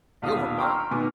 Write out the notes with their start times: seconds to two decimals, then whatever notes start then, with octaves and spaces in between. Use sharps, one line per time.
0.22 D#1 B1 F5 D#6
0.58 G5 A#5 C6 C#6 E6 F6
0.91 B2 D#3 G#5 D6